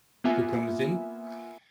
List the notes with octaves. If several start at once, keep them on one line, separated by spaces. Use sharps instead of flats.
A#3 B3 F4 E5 G#5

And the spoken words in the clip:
gekommen sind.